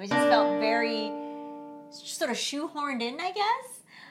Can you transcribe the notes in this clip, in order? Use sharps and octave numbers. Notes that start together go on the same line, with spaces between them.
A#3 D4 A5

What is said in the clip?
It just felt very sort of shoehorned in, I guess.